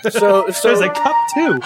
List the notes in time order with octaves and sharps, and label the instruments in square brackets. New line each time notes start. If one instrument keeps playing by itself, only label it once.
[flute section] A#5
E5
D5
D5
D4
A#5
A#5
G5
F#6